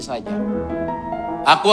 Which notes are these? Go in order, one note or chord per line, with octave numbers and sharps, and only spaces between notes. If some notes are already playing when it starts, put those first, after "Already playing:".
G#3
B3
E2
E4
A#5
F5
E3